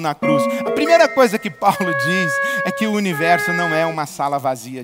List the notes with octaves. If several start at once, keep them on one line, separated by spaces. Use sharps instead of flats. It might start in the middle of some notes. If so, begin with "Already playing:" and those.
A#3 B3 C#5 C#6 C7 D7
G#4 A#4 E5
E6 A#6 C7
C#5
G#4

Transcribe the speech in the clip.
na cruz. A primeira coisa que Paulo diz é que o universo não é uma sala vazia